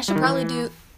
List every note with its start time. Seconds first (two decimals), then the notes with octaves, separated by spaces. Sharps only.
0.08 G3
0.16 D#3
0.23 E3